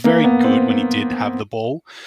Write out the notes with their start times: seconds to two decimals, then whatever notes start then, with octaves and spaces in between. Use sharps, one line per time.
0.04 A#3
0.24 B3
0.44 C4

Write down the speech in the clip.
very good when he did have the ball.